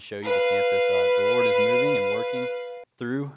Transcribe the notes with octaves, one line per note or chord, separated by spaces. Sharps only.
B4 F5